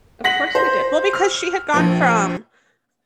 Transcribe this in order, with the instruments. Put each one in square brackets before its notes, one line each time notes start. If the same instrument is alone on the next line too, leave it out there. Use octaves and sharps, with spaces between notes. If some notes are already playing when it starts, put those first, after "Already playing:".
[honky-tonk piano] F#5 A#6 B6 F#7
C5
F6
A#1 F3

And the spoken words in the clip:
Of course we did. Well, because she had gone from